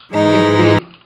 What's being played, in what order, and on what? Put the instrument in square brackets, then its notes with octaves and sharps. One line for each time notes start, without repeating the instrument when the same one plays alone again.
[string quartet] G#2 E3 G#3 D#4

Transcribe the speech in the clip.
este,